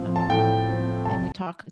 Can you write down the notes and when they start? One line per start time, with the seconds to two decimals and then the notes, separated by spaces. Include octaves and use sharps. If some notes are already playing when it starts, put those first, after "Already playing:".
Already playing: A2 F3 C4
0.16 A5
0.29 A2 G5
0.67 F3 C4
1.05 C2 A5